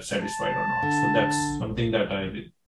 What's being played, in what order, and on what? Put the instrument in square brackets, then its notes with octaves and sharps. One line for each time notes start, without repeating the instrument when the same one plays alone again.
[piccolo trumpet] A5
[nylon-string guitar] D3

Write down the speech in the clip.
satisfied or not. So that's something that i